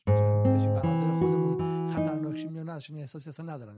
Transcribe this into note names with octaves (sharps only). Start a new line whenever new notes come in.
G#2
C4
E3
F#4
E3
D#4